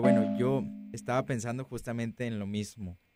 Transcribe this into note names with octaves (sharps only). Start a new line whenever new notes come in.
G#3 C4 D5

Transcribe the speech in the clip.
bueno, yo estaba pensando justamente en lo mismo.